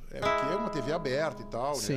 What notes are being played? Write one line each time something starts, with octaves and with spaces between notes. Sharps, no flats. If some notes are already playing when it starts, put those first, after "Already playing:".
G#3 E4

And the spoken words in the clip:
É porque é uma TV aberta e tal, Sim.